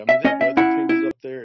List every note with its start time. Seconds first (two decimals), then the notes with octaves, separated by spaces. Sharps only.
0.09 E5
0.25 C#4 D#5
0.41 E5
0.57 E4 F#5
0.89 E4